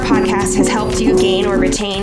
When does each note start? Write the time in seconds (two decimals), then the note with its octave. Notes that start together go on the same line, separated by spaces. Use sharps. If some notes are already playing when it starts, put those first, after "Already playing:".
Already playing: C#2 B2 F#3
0.10 C#2 B2 F#3
0.58 A2 F#3 B3 F#4
1.06 A2 F#3 B3 F#4
1.54 B2 A3 C#4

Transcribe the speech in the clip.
podcast has helped you gain or retain